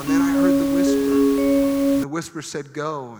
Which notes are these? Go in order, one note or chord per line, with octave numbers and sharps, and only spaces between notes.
C#4
C#5
C#4
G#4
C#4
C#5
C#4